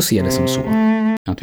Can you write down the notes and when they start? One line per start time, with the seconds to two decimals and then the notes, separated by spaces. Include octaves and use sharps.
0.20 C3
0.67 A3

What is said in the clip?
se det som så att